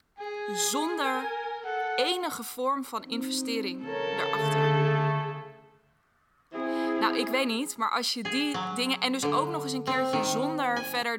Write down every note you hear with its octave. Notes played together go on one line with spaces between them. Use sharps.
G#4 G#5
A#4
A4 F#5
C4 D#4
C#3 A4 A#4 C#5
D3 A3 G#4
C4 E4 G#4
G#4
F#3
D3
C4
D#3
G#5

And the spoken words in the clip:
zonder enige vorm van investering erachter. Nou, ik weet niet, maar als je die dingen. En dus ook nog eens een keertje zonder verder.